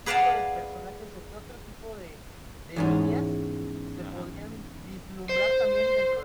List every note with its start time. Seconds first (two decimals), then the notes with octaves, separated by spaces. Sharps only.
0.06 G#4 B4 D5 F5 F#5 A5
2.76 E2 G#2 C#4
5.29 C5